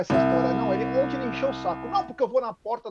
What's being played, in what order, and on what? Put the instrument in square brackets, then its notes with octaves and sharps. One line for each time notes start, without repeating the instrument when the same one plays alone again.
[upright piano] C2 E5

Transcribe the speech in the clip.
essa história. Não, ele ontem ele encheu o saco. Não, porque eu vou na porta